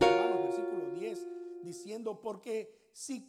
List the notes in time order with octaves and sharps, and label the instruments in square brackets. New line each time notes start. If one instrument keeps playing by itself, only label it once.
[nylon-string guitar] F4 F#4 A#4 C#5 F5